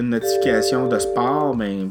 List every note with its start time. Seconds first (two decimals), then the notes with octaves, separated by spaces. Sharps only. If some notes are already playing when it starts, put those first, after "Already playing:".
0.21 G4 A4 D5 F5